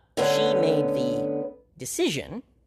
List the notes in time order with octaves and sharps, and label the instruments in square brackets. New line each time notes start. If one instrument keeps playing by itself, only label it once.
[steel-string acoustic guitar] D3 A3 B3 C#4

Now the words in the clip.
she made the decision